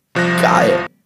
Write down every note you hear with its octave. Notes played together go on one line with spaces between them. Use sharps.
C2 F3 F#6 A#6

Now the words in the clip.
geil.